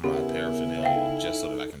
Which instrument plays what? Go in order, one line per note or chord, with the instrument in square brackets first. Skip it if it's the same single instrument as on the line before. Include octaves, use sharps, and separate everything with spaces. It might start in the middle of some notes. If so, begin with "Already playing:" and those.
[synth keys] C#3 B3 [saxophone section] C#4 E4 [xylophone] G4 [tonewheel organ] A#4
[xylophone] E5 F5 G5
[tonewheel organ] D#4 A4